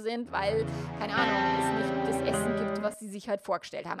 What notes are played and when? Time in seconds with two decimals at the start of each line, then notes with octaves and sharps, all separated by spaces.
0.22 E2 C#3
1.17 G3 C4 A5
1.79 C#5
2.34 G#3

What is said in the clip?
sind, weil, keine Ahnung, es nicht das Essen gibt, was sie sich halt vorgestellt haben.